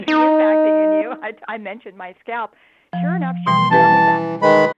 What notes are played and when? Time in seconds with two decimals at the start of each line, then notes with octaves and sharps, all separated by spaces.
0.08 D#4
2.93 F3
3.47 B2 E3 G3 C6
3.71 E3 C#4 G4 B4 A5
3.86 G3
4.42 D#3 G#3 B4 B5